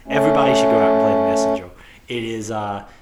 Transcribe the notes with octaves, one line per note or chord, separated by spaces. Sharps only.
A3 C#4